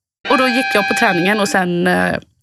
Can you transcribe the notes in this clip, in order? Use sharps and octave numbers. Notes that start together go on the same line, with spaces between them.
G5 G#5